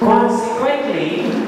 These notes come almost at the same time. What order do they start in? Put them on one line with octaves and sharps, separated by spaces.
A#3 G3 G#4